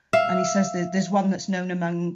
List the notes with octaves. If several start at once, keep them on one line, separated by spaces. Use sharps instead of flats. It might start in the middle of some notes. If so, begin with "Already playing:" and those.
E5 F5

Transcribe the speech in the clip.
and he says there's one that's known among